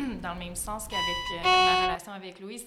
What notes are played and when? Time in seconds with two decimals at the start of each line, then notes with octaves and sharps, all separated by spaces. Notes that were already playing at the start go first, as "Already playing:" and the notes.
0.92 B5
1.44 F#4